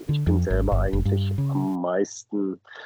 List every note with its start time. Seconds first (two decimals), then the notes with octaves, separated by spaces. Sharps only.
0.09 D3
0.27 F2
0.50 G#1
0.72 G1
0.93 F1
1.05 G2
1.38 C#3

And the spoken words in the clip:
Ich bin selber eigentlich am meisten